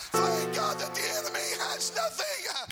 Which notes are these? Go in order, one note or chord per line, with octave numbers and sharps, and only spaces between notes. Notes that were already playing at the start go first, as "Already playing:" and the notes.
B2 F3 F#4 A4 E6